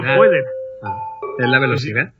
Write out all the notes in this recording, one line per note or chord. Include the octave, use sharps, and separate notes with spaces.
C5
A5
G#4
G#5
A4